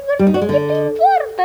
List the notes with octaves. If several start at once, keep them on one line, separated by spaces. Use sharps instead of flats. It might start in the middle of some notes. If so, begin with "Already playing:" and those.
G3
D#4
F#4
G#3
D3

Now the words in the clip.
gordita y ¿qué te importa?